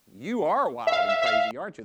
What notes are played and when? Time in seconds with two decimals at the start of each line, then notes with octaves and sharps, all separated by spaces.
0.87 E5
0.92 F5
1.09 E5
1.22 E5
1.26 F5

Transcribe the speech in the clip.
You are wild and crazy, aren't you?